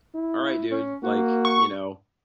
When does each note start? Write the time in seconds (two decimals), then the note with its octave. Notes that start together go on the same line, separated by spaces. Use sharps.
0.15 E4
0.71 C#4
1.03 A#3 F#4
1.45 C#6